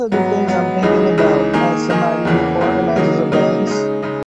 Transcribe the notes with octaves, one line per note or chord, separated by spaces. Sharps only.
G#2 F#3 B3
G#2 F#3 B3
C#2 C#3 E3 G#3 D#4
C#2 C#3 E3 G#3 D#4
D#3 A#3 D#4 G#4
D#3 A#3 D#4 G#4
E2 C#3 E3 A#3
E2 C#3 E3 A#3
C#3 F#3 A#3 D#4
C#3 F#3 A#3 D#4
C#3 G#3 D#4
C#3 G#3 D#4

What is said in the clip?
are the things I'm thinking about as somebody who organizes events